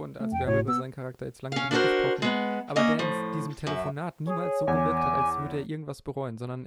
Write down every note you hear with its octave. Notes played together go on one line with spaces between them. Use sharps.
A3
F2 G5
G1 A2 F#4 C#5
B3 E6
C#4 F5
D4 E4 F#4 G#4 A#4 C5
G#3 B3
A#3 C#4 D#5
A2 F3
F#2 E5
G#4 C#5
E2 G#5 D6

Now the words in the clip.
Und also wir haben über seinen Charakter jetzt lange genug gesprochen, aber der in diesem Telefonat niemals so gewirkt hat, als würde er irgendwas bereuen, sondern